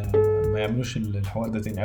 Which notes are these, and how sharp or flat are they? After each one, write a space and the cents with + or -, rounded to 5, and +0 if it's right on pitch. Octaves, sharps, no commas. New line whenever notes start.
A4 -35